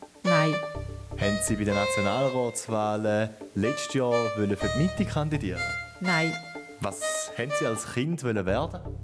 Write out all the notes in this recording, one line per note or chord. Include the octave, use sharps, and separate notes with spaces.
D5
D#5
C5
D5
D5
D#5
F5
F5
D#5
D5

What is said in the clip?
Nein. Haben Sie bei den Nationalratswahlen letztes Jahr für die Mitte kandidieren? Nein. Was haben Sie als Kind werden?